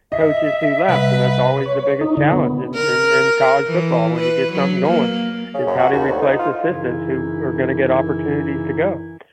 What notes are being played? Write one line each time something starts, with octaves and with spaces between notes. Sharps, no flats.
D#5 E5
C2 B4
C#5
D#4
D3
B3
A#4
E3
B4
F#3
A#3
C#3
F#2
F#4
D#2
D2
D#4
F4
F#2 C#3 E3 D#4 E4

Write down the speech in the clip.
coaches who left, and that's always the biggest challenge in, in, in college football when you get something going. is how do you replace assistants who are going to get opportunities to go.